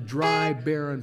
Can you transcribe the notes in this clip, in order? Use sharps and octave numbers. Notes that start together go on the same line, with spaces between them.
G#4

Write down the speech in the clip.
dry, barren